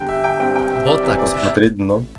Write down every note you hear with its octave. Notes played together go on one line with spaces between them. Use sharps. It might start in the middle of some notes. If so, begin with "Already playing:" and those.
Already playing: E2 D3 G3 G5
E5
G5
G2 G3 C4 G5
G5
E5
D5
C3 E3 C4 E5
D5
E5